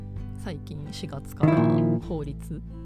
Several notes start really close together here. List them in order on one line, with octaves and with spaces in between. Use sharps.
D#3 E4 F3 A#2